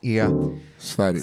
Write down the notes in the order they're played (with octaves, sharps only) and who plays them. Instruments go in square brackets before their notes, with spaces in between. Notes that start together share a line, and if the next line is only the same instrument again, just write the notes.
[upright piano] D#2 D3 F#3 C4 D#4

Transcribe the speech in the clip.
är, Sverige.